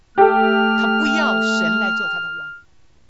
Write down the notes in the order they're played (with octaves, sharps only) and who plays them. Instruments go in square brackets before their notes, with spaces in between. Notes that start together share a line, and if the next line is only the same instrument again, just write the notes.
[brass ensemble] A3 [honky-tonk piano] G4 A4 [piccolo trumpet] F6